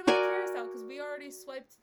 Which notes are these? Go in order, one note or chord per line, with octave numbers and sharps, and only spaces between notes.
F#4 A#4 D5 G#5